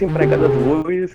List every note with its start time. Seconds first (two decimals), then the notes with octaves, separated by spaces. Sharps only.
0.07 D#3
0.21 D3 G4
0.39 C3 G#4